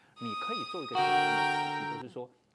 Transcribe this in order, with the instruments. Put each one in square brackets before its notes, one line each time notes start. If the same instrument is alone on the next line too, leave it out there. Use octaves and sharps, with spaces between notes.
[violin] D#6
[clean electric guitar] D3 F#4 [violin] A#4 G5